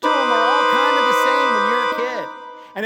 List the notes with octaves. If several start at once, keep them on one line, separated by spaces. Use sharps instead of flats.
D#4 B4 C5 B5 D6